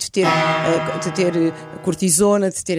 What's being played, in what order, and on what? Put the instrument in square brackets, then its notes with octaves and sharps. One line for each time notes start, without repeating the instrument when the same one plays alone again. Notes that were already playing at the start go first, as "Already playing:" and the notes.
[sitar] B2 D#3 E3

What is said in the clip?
de ter, uh, de ter cortisona, de ter